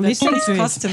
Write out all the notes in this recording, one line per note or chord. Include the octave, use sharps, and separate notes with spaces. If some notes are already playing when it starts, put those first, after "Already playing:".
C#4
D5
D#5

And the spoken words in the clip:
that this custom